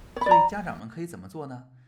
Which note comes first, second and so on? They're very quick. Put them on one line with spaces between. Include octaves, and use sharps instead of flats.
C#5 B5 D5 A#5